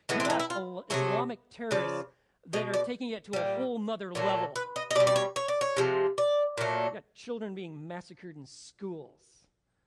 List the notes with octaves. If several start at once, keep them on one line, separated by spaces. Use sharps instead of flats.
A2 E3 G#3 B3
C4
D4
D#4
E4
F4
C3 D#3 F#3 A3 G#4
C#3 F3 D5
B2 G#3 D#5
D5
A#2 G3
A#2 F#3 A3
B4
D#5
D#5
B2 G3 D5
D5
C#5
C#5
D5
C#5
C3 F3 G#3
D5
A#2 F#3 A3